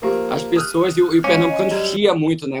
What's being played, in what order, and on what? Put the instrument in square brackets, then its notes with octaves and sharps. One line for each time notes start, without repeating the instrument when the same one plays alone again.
[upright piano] F3 A#3 [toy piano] G4 A#4
[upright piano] D#6 F6 F#6
[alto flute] G#3 [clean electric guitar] C#4 [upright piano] F5 [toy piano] D6
[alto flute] D#5
[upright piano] F#2 G3 G#6